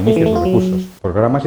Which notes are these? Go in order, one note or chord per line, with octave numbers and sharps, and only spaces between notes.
A3
E3
A3
F4
F#3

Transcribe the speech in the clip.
inicio sus recursos, programas